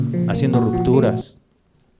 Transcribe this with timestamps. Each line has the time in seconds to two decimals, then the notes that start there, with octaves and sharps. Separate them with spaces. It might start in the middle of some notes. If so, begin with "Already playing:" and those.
Already playing: A#2 C#3
0.14 F3
0.33 A#3
0.53 A#2 F#4
0.73 F3
0.93 A3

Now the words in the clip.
haciendo rupturas.